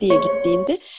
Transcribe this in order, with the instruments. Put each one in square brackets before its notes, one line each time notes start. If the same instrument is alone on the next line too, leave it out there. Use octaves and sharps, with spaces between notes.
[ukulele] C#5